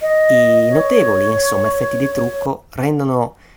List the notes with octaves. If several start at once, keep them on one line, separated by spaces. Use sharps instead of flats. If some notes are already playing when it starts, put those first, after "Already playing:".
D#5
C#5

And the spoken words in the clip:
i notevoli, insomma, effetti di trucco rendono